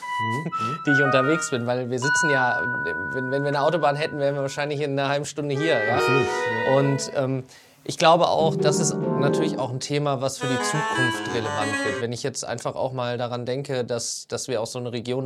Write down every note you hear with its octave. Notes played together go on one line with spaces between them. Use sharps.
B5
E6
F#5
D#5
A#4
B5 F#6
G4 G#4
F#4 A#4 D#5
B4 A#5
A3
D3 E3 F3 G3
F#3 F#4 G4 A#4
G#3
D#3 E3 A#3 E4 A4 C5
F#3 D4 G4 G#4
B3
G#3
A3
E4
G#2
F#2
D3
C#4
C#4
C3